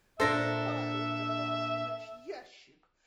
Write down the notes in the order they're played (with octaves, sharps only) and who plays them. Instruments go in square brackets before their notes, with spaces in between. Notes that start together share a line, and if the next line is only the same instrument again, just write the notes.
[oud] A#2 D4 C5 [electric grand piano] A4 A#6 [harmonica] E5